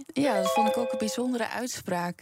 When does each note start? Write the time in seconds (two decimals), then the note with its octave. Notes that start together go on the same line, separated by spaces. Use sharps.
0.25 C5
0.35 E5
0.46 C#6
0.56 G#5
0.66 C5